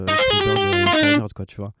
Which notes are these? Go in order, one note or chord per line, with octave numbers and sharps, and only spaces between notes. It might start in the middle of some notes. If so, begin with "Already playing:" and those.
D#4
C5
G#4
G4
G4
F4
F4
D#4
D4